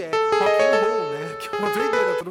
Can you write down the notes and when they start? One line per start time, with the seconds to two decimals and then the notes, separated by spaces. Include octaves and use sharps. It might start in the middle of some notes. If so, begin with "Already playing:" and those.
0.13 A4
0.32 G#4
0.46 D#5
0.59 C#5
0.73 A4
1.53 G#4
1.66 G#4
1.80 A4
1.93 B4